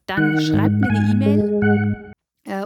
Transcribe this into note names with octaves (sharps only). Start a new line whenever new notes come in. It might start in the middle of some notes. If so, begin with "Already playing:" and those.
D#3 F#5
G#2
F#5
G#2 G#5
G#3
G#2 F#5